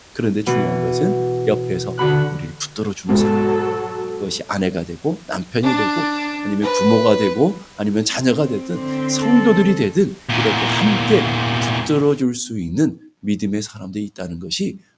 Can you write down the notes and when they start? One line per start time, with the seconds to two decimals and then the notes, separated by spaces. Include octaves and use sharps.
0.46 B2 E3
1.98 D3 F#4 B5 F#6
3.09 G#2 B2 F#3 A4
5.63 D4
6.62 B4
8.12 C4
8.72 D3 C4
9.22 A4
10.29 E2 A#2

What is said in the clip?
그런데 중요한 것은 옆에서 우리를 붙들어 주는 사람들이 있다면 그것이 아내가 되고 남편이 되고 아니면 부모가 되고 아니면 자녀가 되든 성도들이 되든 이렇게 함께 붙들어 줄 수 있는 믿음의 사람들이 있다는 것이